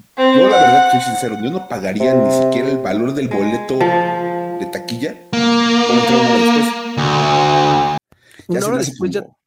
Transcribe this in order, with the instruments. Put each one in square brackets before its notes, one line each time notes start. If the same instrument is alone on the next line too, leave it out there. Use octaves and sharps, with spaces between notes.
[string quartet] C4
F#5
[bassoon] C3
[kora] G#3
F3
[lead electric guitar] A#3
D2